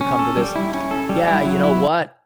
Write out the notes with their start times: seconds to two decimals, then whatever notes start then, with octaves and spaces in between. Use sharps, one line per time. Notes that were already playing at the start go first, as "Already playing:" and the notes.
0.01 C#4
0.19 A4
0.37 G3
0.56 E4
0.74 C#4
0.91 A4
1.09 G3
1.28 E4
1.45 F#3
1.64 E4